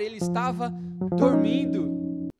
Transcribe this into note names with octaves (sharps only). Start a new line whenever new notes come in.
F3
F#3
F3
C#4
D#4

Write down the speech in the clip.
ele estava dormindo.